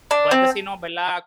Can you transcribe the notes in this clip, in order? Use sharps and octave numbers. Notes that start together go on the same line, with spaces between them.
D4
C4